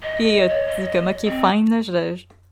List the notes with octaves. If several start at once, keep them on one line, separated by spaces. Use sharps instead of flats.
D#5
C#5
D#5
C4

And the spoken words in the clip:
Et euh, dis comme, ok, fine, là, je, je,